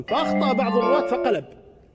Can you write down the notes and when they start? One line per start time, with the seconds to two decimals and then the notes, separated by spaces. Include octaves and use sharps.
0.08 G3 D4 C5 D#5 E5 F#5
0.32 G3 G#3
0.64 A4 F5 A5 C6 D6
0.81 F4 C#5 D5 E5